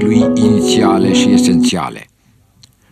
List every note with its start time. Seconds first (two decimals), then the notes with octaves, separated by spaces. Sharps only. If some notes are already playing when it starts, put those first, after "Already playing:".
Already playing: B2 G#4
0.12 E2
0.21 C#5
0.41 E2 G#4
0.61 F#4
0.70 F#3
0.81 E4
1.00 B2 C#4
1.08 B3
1.15 C#4
1.30 E2